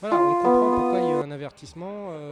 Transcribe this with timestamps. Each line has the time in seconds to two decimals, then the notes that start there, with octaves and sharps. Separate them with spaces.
0.11 F4
0.44 B3
0.73 D#6